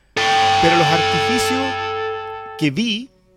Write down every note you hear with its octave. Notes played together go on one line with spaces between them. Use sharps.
A4 G5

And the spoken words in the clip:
Pero los artificios que vi